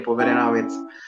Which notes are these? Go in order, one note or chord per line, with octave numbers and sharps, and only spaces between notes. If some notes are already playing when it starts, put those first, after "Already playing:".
C#4 E4 G5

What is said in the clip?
povedená věc.